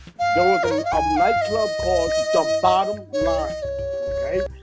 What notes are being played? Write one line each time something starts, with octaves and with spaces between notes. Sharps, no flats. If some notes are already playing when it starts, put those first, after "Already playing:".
F5
A#4
C#5
D#5
F5
G#5
F5
D#5
C#5
D#5
C#5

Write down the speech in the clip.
there was a, a nightclub called The Bottom Line. Okay,